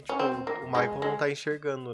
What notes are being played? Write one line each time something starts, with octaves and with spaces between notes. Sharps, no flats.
C#4
C4
A#3
G#3
G#3